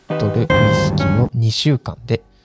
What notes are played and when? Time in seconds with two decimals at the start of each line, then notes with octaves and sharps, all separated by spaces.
0.10 D#3 D#4 G4 B4
0.50 D1 G1 G2 D#3 F#3 C5
0.99 C#4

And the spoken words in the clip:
トルウイスキーを2週間で